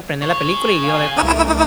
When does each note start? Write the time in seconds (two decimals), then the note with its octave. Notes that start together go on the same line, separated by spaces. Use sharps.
0.22 G#4 C#5
0.83 F5 G#5
1.22 C2 A3 A#4 E5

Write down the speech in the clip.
aprender la película y iba a ver pa, pa, pa, pa, pa,